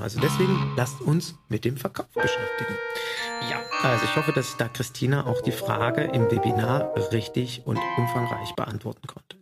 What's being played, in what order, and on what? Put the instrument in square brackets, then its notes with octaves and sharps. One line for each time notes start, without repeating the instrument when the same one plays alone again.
[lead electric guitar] C#2 C6
[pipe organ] A#4 [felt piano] B4 A5 G6
[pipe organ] A#3 [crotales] A6
[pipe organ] D4 D#4 G5 [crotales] C#6 D6
[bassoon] B4
A2
G3
D#3
E4
C4
A#4
G4
F#4
C3
D#4
A#4
[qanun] F3 G5 C6 [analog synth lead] B5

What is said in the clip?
Also deswegen lasst uns mit dem Verkauf beschäftigen. Ja, also ich hoffe, dass ich da Christina auch die Frage im Webinar richtig und umfangreich beantworten konnte.